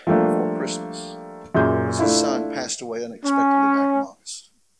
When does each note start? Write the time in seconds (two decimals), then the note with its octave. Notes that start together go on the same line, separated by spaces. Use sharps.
0.07 F3 G3 A3 A#3 D4
1.55 F#2 A#2 G#4 G6
1.99 A3 D4 E4 F4
3.24 C#4